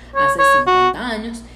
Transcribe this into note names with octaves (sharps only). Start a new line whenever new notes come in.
C#5
C#5
F#4